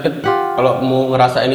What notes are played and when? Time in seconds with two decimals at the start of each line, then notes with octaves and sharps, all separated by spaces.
0.24 F4 G4 F#5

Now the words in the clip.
kan kalau mau ngerasain